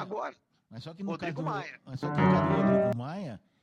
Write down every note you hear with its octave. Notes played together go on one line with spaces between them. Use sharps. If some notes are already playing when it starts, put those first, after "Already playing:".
D3
F#2
E5
G3
D#5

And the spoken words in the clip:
Agora. Mas só que no, Rodrigo caso, Maia. Mas só que no caso do Rodrigo Maia,